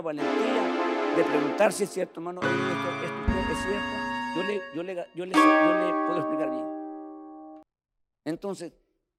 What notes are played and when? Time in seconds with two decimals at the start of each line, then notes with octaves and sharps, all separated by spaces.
0.17 C4 D4 E4 F4 G#4 A4
2.42 A2 C#3 D6 F#6
3.28 B3 C#5 A#5
5.34 D#4 G4 C#5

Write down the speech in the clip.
valentía de preguntar si es cierto, hermano? Esto, usted es cierto. Yo le, yo, le, yo, le, yo le puedo explicar bien. Entonces,